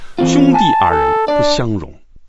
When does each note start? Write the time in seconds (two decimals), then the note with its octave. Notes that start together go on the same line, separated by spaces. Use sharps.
0.19 E3 C4 F4
0.54 G#5 A5
0.91 A4
1.28 D4 D5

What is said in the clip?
兄弟二人不相容。